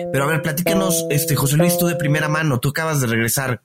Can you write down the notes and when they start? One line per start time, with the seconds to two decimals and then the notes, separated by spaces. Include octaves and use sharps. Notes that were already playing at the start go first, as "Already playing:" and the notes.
Already playing: F3
0.66 E3
1.59 F3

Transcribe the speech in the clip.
Pero a ver, platícanos, este José Luis, tú de primera mano, tú acabas de regresar,